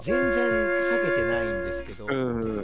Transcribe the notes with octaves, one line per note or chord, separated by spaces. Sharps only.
F4 C#5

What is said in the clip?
全然避けてないんですけど、うん。